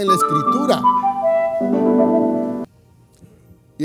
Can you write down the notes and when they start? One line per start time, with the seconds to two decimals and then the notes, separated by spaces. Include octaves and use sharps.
0.07 A3 D4 D6
0.20 E6
0.33 D6
0.46 G3 B3 D6
0.84 B5
1.03 G5
1.22 E5
1.60 G3 B3
1.73 A3 D4
1.86 B3 E4
1.98 A3 D4 E5
2.12 E5